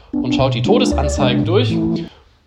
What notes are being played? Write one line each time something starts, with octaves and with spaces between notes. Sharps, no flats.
B3 D4
B2
G#3 D4 F4
D2 D5
C3 G#3 D4
A2
E3 A3 E4